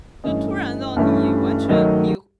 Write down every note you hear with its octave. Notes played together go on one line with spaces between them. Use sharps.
G2 E3 A3 C#4 D#5
G2 E3 A3 C#4
D#3 F#3 A3 D#5